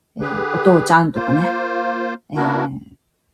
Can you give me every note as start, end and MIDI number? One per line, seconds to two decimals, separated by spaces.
0.21 0.92 50
0.21 0.92 67
0.21 0.92 68
0.21 0.92 71
1.15 2.14 58
1.15 2.14 65
1.15 2.14 72
2.36 2.65 58
2.36 2.65 59
2.36 2.65 62
2.36 2.65 64
2.36 2.65 66
2.36 2.65 70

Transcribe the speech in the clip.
えー、お父ちゃんとかね、えー、